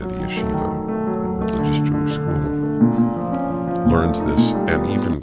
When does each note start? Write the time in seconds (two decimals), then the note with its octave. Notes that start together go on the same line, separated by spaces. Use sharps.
0.02 F#3
0.19 D#3
0.36 A3
0.54 D#3
0.72 D#3
0.88 A3
1.07 F#3
1.24 F#3
1.41 A3
1.58 D3
1.76 D3
1.94 D3
2.10 D3
2.28 D3
2.46 D3
2.63 A3
2.81 A#2
2.98 A#2
3.16 F3
3.32 C#4
3.50 F3
3.67 F3
3.85 A#2
4.03 A3
4.20 D#4
4.37 A#2
4.55 G3
4.73 B3
4.89 B3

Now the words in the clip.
at a yeshiva, a religious Jewish school, learns this, and even